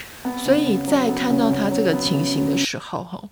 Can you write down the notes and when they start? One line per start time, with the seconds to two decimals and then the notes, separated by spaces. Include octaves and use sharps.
0.25 B3
0.45 C#3
0.66 C#3
0.88 F#3
1.09 B3
1.30 C#3
1.51 C#3
1.71 F#3
1.93 B3
2.14 C#3
2.36 C#3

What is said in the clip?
所以在看到他这个情形的时候，哈，